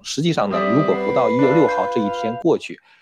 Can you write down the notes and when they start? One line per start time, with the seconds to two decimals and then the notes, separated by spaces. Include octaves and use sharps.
0.51 G3 C4 D5 E5 D#6
0.91 B4 F#5 C7
1.39 D4 F4 E5
1.69 G6
2.02 F5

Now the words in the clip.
实际上呢，如果不到一月六号这一天过去。